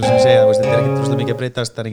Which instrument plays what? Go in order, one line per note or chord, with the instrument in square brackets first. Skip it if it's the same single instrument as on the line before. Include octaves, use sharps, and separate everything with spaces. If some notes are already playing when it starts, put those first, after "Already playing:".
[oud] C4
C#3